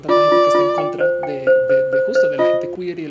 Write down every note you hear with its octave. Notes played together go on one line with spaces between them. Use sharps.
F4 D5
F4
F4
G5
C5
G5
C5
C5
C5
C5
F4 D#5